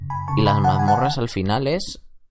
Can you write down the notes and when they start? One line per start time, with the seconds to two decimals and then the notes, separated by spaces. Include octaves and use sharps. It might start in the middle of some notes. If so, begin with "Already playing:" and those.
Already playing: F#2 C#3
0.10 G#5 B5
0.28 C#3 A5 C#6
0.46 G#5 B5
0.64 D#3 F#5 A5
0.79 G#5
0.88 F#5 A5